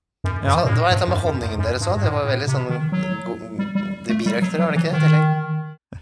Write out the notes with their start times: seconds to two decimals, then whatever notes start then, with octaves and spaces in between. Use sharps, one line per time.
0.24 F#2
0.47 F#2
0.65 B2
0.69 A2
0.91 G2
1.08 F#2
1.25 F#2
1.41 E2
1.58 F#2
1.80 G2
1.96 G2
2.03 A2
2.25 A2
2.47 C3
2.69 D#3
2.92 F#3
3.59 G3
3.75 G3
4.09 A3
4.26 G3
4.42 F#3
4.59 F#3
4.76 E3
4.93 D#3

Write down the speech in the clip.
Ja, så det var et eller annet med honningen deres òg. Det var veldig sånn De birøktere, var det ikke det, i tillegg?